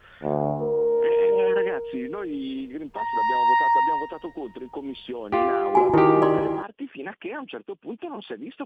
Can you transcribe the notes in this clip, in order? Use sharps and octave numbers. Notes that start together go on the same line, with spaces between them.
D2
A#4
A#5
F4 G4
F#4 G#5
D#3 E4 G4
D5 C6